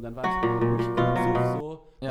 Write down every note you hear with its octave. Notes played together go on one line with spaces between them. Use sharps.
F#3 F#4
A#2
A#2
A#2
B2 F4
F#3
B2